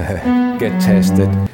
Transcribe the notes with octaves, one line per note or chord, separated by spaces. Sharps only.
B3
F#3
G2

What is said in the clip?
get tested